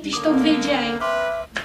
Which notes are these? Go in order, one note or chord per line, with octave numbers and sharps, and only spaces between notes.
D3 A#3 D6 D#6
C4 B4 E5 C6 D6 F6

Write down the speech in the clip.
když to viděj?